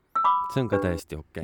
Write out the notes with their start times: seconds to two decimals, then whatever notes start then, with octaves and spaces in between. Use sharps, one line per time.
0.15 E6
0.24 B5 D6
0.72 D4 G4 B4